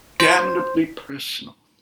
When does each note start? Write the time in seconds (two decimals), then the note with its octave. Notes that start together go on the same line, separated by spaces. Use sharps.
0.20 C5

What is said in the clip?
damnably personal.